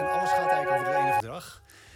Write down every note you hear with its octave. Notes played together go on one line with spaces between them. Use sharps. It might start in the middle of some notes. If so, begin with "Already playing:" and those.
Already playing: F#4 C#5 G#5
G#5